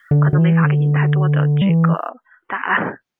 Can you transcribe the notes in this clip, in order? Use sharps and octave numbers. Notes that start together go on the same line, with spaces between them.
D3
D3
E3
D3
G3
E3